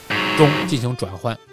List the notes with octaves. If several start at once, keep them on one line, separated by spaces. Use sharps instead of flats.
G#2 F#3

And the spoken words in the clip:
中进行转换，